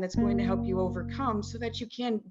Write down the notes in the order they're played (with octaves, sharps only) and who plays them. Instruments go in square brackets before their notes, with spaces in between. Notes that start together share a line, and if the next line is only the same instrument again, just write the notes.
[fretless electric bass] F#1 A#3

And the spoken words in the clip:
that's going to help you overcome so that you can